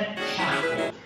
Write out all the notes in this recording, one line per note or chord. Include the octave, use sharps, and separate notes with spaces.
E2 D#3 D4 F#4 G#4 C#5
C4 E4
C#4 E4 G#4
E4 B4
D#3 F#3 G#3 C#4 E4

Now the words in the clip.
چپ بود.